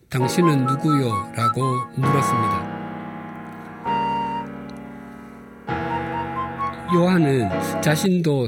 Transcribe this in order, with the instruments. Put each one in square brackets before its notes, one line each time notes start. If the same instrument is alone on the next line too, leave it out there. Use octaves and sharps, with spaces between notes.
[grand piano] E3 A#3 C#4 [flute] A#5
[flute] C6
E6
E6
C#6
E6
C6
C#6
[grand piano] G#1 G#2 E3 G3 A#3 [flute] C#6
[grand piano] C#2 C#3 G3 A#3 [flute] A#5
[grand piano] F1 E2 E3 A#3 [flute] G#5
[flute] A#5
G#5
A#5
C6
C#6
C6
F5
F5
[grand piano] G2 E3 A#3 C#4 [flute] E5
[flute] E5